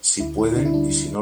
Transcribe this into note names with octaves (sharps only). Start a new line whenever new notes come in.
D2 E4
D2 E4
D3 D4
E4
G3 D4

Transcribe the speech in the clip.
si pueden, y si no